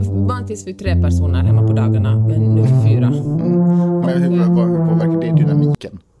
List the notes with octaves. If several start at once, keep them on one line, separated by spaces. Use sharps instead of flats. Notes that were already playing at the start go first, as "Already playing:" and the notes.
Already playing: G2
F2
A2
G2
A2
A2
C3
A2
B2
D3
D3
E3
F3
F3
E3
D3